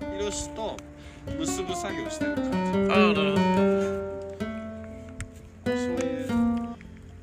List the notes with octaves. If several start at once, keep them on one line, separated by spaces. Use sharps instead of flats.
D4
C#4
F#4
F4
E4
D#4
D4
C4
F#3
G3
G#3
G3
F#3
G3
A3
B3
C4
A#3